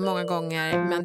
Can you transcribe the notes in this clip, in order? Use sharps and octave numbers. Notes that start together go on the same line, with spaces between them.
A#4 D5 F#7
G6
F3